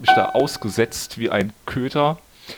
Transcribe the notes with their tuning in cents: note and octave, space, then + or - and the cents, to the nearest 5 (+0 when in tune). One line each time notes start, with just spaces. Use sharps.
F#5 +40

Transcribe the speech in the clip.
mich da ausgesetzt wie ein Köter